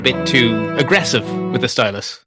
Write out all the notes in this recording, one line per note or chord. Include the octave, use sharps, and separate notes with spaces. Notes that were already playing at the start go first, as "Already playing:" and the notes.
Already playing: E2 C#3 F#3
E3 E4
A2 G3
A2 E3 G3
F#3 F#4